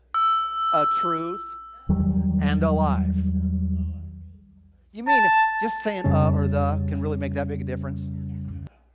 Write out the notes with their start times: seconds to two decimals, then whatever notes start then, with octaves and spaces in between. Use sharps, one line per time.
0.14 E6
1.89 E2 D#3 F#3 G3
5.08 A5
6.04 F2 C#3 G3 C#4